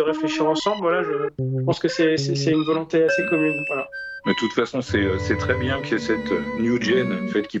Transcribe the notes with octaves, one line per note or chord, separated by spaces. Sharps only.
D#4
B5
G#4
C3
C5
C#3
D#6
C#5 E7
G6
B5
F2 G#2 D3 B4
D2 A#3 B4
F#3 G3 A#3 C#5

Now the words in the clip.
réfléchir ensemble, voilà, je, pense que c'est une volonté assez commune. Mais de toute façon, c'est euh, très bien qu'il y ait cette euh, new gen fait qui